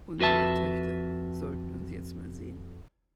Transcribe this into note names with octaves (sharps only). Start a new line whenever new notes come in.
F2 F#4 B4 E5 A5